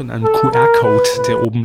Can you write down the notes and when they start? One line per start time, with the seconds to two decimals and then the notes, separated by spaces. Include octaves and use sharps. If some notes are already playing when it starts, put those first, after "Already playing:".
0.23 A4
0.53 A#4
0.84 B4
1.14 A2 B4